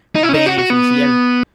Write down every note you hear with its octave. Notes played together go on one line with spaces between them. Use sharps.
D#4
E4
C#4
D#4
F#4
F#4
B3